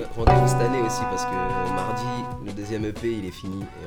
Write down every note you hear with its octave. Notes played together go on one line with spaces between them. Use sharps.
C3 F#3 G3 B3 D4 F#5